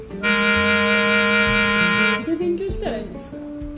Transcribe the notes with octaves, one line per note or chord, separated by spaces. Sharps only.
G#3 A#4